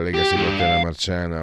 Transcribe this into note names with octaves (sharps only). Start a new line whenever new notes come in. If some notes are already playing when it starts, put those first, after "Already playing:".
G4
G2
F5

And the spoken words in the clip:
Lega segua te la Marciana